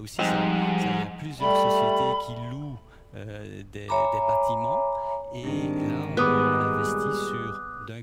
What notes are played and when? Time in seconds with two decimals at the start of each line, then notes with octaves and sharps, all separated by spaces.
0.19 G#2 F3 G3 G#3 C4 D#4
1.40 G3 A3 B5
3.89 C#5 E5 G#5 A#5 B5 D6
5.43 G#2 D#3 G3 C4 D4
6.17 A#2 G3 G#3 B3 D6 D#6 F#6